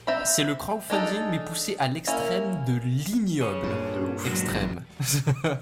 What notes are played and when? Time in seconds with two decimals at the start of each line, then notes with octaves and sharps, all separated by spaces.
0.07 C4 E5 A#5 B5
0.90 G#3 D4 D#4 A4
2.07 A#3 C#4 E4 A#4
3.41 G#4 C#5
3.63 G2 A#2
4.28 F#3 G#3 F#4
4.52 A1 E2